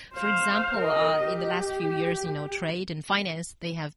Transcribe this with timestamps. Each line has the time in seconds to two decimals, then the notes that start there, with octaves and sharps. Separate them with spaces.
0.15 C5 F5
0.78 A#4 D#5
1.25 G4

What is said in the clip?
For example, uh, in the last few years, you know, trade and finance they have